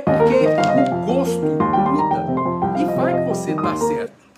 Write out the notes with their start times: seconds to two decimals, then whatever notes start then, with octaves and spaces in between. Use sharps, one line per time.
0.07 D#2 D#5
0.20 A#3 A#4
0.32 C5
0.41 D#3 D#5
0.58 G1 F5
0.68 D#5
0.75 C3 F5
0.92 F2
1.09 F2
1.26 A#3
1.43 D#3
1.60 D#2 C6
1.73 G3 G5
1.86 C6
1.94 D#3 A#5
2.11 F1 G5
2.28 C3
2.37 C6
2.45 F2
2.62 C2 G5
2.75 F3 F5
2.88 D#5
2.96 C3 C5
3.08 F5
3.13 F2 D#5
3.30 G3
3.47 D#3
3.58 D#6
3.63 D#2 C6
3.81 A#3 A#5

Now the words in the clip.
porque o gosto muda. E vai que você está certo,